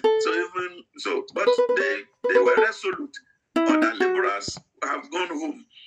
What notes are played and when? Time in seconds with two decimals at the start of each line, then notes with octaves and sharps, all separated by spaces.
0.04 A4
1.36 C#5
1.47 B4
1.58 B4
1.69 B4
1.80 C#5
2.24 B4
2.35 B4
2.46 B4
2.57 A4
3.56 E4
3.69 D#4
3.82 E4
4.00 F#4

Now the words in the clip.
So even so, but they they were resolute. Other laborers have gone home,